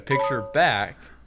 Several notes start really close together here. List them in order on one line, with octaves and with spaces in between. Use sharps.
B5 C#5 A5 D#6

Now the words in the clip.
picture back